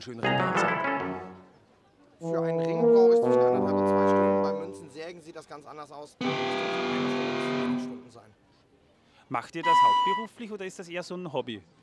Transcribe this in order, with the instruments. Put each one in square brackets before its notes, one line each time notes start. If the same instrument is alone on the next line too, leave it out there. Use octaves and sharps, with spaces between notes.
[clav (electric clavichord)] C2 G#4 A#5
F#3
E3 F3 G3 G#3 A4
E4
C#4 A4
F#2
[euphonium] E3
A#3
B2
G2
[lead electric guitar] B3 G4
[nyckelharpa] B5